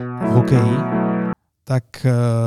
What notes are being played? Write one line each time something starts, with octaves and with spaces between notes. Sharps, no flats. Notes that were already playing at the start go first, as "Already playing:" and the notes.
Already playing: B2
F#3 A3 E4
B2
F#3 A3 E4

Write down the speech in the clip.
v hokeji, tak eh,